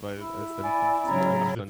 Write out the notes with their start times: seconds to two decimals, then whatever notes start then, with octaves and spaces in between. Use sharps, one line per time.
0.17 E4
0.63 D5 G#5
1.07 C#3 F#3 A#5